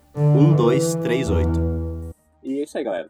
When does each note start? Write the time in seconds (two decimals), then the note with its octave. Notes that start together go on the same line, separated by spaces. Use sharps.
0.15 D3
0.52 E3
1.24 E2